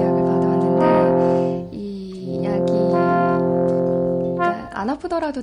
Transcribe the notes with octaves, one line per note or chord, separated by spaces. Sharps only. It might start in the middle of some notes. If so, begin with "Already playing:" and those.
Already playing: C3 F3
D#4
C3 F3
F4
F4